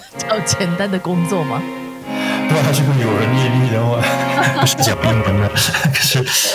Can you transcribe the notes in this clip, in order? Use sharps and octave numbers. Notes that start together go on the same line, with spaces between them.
C#3 F3 A#3
C#3 F3 C4 F4 A#4
C#3 G#3 C4 D#4 G#4
C3 F3 A#3 D#4 G4
C3 F3 A#3 C#4 F4
D#2 C#3 F3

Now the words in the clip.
找简单的工作吗？对啊，如果有人愿意的话，不是讲英文的，可是